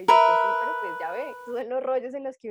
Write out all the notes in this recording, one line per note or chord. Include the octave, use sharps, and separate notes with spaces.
A#4 B4 E5